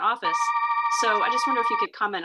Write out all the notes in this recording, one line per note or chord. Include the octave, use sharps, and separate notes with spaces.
A#5 D6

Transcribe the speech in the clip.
office. So i just wonder if you could comment